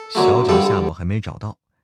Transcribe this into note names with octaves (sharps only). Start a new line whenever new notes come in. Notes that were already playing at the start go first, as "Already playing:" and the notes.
Already playing: A4
F#2 D3 F#3 A3
G2 D3 G3 A4